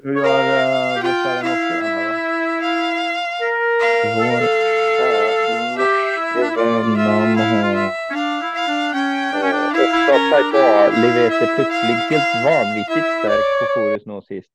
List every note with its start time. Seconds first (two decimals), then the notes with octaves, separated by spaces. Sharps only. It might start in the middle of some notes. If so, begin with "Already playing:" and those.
0.15 C#5
0.24 A#4 F5
0.95 G4
1.03 F4 G5
1.42 E4 F5
1.82 E5
2.61 F5
3.41 A#4
3.80 F5
4.19 A4
4.30 A#4
4.40 A4
5.77 G4 E5
6.17 E4
6.34 C#4
6.42 D4
6.49 E4
6.57 F4 D5
6.96 F4 E5
7.35 E4 F5
7.62 F4
7.75 E5
8.10 C#4
8.14 D4 F5
8.41 E4
8.54 F5
8.68 D4
8.94 C#4 G5
9.33 D4
9.42 C#4
9.52 D4
9.73 E4 F5
9.92 E4
10.12 C#4 A#4
10.33 D4
10.52 E4 G4
10.92 F5
11.31 E5
11.71 F5
12.10 F5
12.50 F5
12.89 E4 E5
13.28 C#5 D5
13.69 C#5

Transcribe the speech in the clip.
Hur gör uh, vår kära norske vän här då? Vår kära norske vän har eh, åtta Type A leverte plötsligt helt vanvittigt starkt på Forus nå sist.